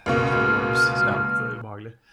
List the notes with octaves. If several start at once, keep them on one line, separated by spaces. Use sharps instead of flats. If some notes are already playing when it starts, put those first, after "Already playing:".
C#2 B2 A#3 F6